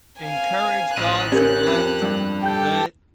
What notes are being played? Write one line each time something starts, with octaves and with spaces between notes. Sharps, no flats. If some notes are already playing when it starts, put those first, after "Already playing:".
F5 G#5
A1 F#6 D#7
C#4 G4 A#4 G6
F2
G2
G4 A4 G5 G6